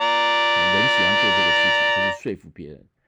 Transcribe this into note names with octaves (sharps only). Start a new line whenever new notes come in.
D5 A#5